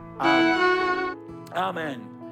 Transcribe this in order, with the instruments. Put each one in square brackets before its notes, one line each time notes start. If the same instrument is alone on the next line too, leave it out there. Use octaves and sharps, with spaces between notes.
[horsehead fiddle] E4 F#5
F#4